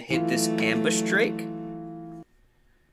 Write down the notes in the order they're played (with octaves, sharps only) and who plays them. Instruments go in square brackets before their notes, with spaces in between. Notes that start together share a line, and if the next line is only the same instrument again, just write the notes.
[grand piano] E3 F4 [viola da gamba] F#3 A3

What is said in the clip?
hit this ambush drake.